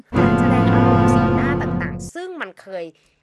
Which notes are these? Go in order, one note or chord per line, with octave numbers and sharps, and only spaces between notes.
F#1 A2 F3 B3